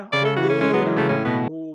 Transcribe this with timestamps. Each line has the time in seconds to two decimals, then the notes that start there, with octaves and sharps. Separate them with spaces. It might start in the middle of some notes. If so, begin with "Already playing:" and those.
0.12 C#3 D5
0.25 A4
0.36 E3 F#4
0.49 C#4
0.61 G#3 C#4
0.73 F#3 B3
0.86 E3
0.96 C#3 A3
1.09 A2 C#4
1.25 B2 B3